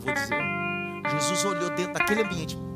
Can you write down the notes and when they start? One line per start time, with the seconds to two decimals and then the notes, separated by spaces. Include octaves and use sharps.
0.08 D4
0.16 C#4
0.32 D4
0.40 F4
1.05 D4
2.00 F4
2.08 C#4
2.17 D4
2.24 F4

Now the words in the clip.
vou dizer. Jesus olhou dentro daquele ambiente.